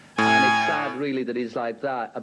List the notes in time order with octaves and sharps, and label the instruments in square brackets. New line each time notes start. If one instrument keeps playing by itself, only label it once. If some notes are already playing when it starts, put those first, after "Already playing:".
[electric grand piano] A2 [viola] G#5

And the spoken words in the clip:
And it's sad, really, that he's like that.